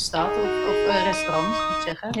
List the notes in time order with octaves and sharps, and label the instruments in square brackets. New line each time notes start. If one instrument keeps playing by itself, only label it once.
[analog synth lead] A#4
[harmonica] D#4 [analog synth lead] G#4
[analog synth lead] F#4
G#4
A#5
D#6
C#6
D#6